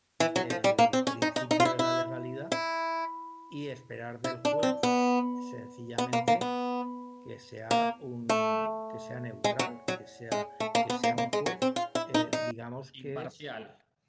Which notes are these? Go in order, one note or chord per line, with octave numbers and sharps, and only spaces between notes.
E3
F#3
F3
G3
A#3
C4
C#4
D#4
D#4
D#4
F4
E4
E4
E4
E4
D4
C4
B3
B3
A#3
A#3
B3
A#3
A3
G#3
F#3
F#3
G#3
A3
A#3
B3
A#3
A#3
G#3
F#3
C4
F4
E4
D#4
D#4